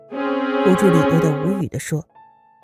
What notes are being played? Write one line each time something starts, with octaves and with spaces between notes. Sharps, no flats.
C4 C#4 G#4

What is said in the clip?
胡助理有点无语的说。